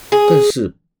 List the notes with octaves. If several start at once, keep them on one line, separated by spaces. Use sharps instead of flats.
G#4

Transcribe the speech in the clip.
更是